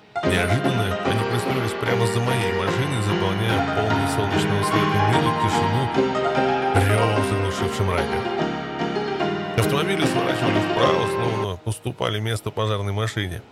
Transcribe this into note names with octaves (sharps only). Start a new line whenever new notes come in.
F5
G2 F3 G#3 C4 D#5
F5
F5
G2 F3 G#3 C4 F5
F5
D#5
A#1 A#2 G3 C4 G5
A#4
G#4
A#1 A#2 G3 C4
G#1 G2 G3 A#3 A#4
A#4
A#4
G#1 G2 G3 A#3 A#4
A#4
A#4
G1 G2 F3 C5
G1 G2 F3
F1 F2 C#3 G5
F5
D#5
F5
F1 F2 C#3 A#5
G#1 G2 D#3 G#3
C6
G#1 G2 D#3 G#3 C#6
C6
G5
G#5
F2 D#3 A#3 A#5
C6
A#5
F2 D#3 A#3 G#5
A#5
C#2 C3 G3 C4
D#5
F5
C#2 C3 G3 C4 G5
G#5
G5
G2 G3 C4 F5
D#5
A#4
C5
G2 G3 C4 C5
C#2 C3 G3 A#3
C#2 C3 G3 A#3 G#4
G4
F4
C#2 C#3 F3 A#3 D#4
C#2 C#3 F3 A#3
G#4
G4
G2 D#3 G#3 F4
G2 D#3 G#3
G#1 G#2 F3 C4 D#4
F4
D#4
G#1 G#2 F3 C4 F4
D#4
F4
C#5
F2 C3 G3 C5
C3 G3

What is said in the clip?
Неожиданно они пристроились прямо за моей машиной, заполняя полный солнечного света мир и тишину ревом заглушившим радио. Автомобили сворачивали вправо, словно уступали место пожарной машине.